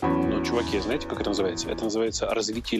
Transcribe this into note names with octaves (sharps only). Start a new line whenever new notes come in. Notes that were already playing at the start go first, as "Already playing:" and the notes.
E2 F#3 C#4 F#4 B5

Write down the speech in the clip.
Но, чуваки, знаете, как это называется? Это называется развитие